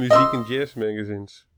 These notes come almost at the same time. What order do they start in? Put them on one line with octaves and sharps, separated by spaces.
D#5 E6 C6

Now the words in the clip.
muziek- en jazz magazines.